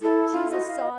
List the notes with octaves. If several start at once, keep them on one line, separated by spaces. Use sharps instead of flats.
E4 A4
F4
F#4 D#5
F5